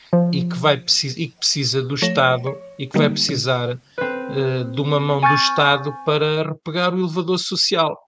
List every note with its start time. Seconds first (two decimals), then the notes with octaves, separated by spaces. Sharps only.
0.13 F3
2.02 F3 A3 C#5 A#6 E7
2.47 C#5
2.94 D3 F#3 G3 A#3 D#4
3.29 C#3
3.98 C4 B4
5.22 G#5 C#6 F6 G6 A6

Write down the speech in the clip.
e que, vai, e que precisa do Estado e que vai precisar uh, de uma mão do Estado para repegar o elevador social.